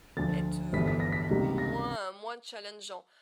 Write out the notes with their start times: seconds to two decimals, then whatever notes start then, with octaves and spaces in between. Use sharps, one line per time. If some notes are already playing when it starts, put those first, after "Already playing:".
0.17 D2 D3 F3 A6
0.73 G1 G2 E3 B6
0.88 B6
1.00 A#6
1.12 B6
1.29 C#2 C3 D#3 G3 A#3
1.58 A#6